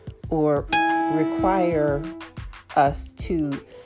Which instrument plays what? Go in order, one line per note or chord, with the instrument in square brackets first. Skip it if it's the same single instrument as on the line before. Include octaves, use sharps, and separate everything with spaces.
[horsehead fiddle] E4 [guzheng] G#5